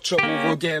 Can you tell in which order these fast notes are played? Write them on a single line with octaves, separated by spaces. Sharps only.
G4 A#3 C#4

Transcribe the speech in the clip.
čo v úvode